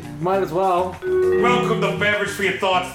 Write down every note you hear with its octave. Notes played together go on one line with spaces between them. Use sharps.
F#4
F#4
A#4
G3
E3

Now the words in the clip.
Might as well. Welcome to Beverage for Your Thoughts.